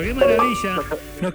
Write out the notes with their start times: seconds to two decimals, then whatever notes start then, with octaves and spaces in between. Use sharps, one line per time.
0.21 C#5
0.30 A#4
0.39 D6